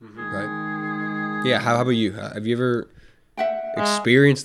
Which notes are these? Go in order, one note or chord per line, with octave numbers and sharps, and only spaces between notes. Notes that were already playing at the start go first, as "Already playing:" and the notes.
D#3 G#3 G#4
E5 F#5 G5
G#3